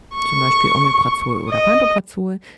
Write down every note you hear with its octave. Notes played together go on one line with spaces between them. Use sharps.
C#6
D#5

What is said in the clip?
zum Beispiel Omeprazol oder Pantoprazol,